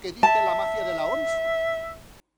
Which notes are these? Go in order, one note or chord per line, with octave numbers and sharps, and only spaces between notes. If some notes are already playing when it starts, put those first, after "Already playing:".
E5 A5